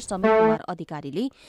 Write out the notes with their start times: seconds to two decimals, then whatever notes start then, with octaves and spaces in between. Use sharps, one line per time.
0.23 A3